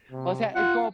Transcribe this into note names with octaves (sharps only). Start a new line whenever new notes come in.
C3
F4 F#5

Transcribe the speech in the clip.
O sea, eh, güey, como güey.